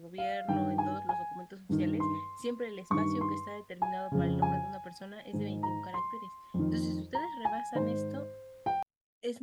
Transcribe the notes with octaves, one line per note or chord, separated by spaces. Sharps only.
F5
G2 D#3 G5
G#5
G#5
G2 D#3
C6
G2 D#3 C#6
C6
G#5
F2 C#3
G#5
G#2 D#3
A#5
C6
F2 D#3
A#5
G#5
G#2 D#3 C5
G5